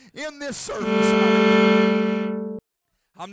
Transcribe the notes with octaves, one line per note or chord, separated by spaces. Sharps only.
G3 A3